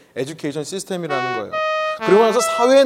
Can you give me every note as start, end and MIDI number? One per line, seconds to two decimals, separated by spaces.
1.10 1.38 66
1.53 1.94 75
2.01 2.36 57
2.39 2.66 76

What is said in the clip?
education 시스템이라는 거예요. 그러고 나서 사회에